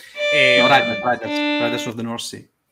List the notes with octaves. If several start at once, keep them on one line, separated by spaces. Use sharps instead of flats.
D5
D4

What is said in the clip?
E, no, Riders, Riders of the North Sea.